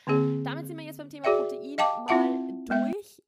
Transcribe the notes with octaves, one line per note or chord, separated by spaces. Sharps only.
D3 A#3 C4 G#4
F#4 G#4 D5 E5 G5
D#5 F5 G5 A5 D6
C4 E4 F4 E5 F#5 A5
G#3 B3 E5